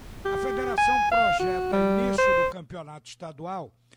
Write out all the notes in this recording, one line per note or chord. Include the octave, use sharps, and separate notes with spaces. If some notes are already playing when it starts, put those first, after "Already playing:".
G4
G#5
F5
F#4
G3
C5